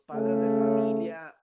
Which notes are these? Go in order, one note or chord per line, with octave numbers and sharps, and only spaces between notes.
C#3 A3